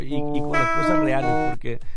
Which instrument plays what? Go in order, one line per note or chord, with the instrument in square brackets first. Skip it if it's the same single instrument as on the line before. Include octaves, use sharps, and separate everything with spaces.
[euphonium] D3
[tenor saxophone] E4
[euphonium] D#4
[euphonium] D#3 [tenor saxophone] F#4